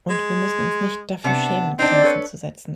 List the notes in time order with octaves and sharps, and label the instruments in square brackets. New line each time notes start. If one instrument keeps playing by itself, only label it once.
[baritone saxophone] G#3
[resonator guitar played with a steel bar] C3 B3 F#5 [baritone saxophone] D4
[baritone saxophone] C4 [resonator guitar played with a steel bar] D4 D#4
[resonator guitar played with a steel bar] A4 B4 C#5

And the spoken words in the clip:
Und wir müssen uns nicht dafür schämen, Grenzen zu setzen.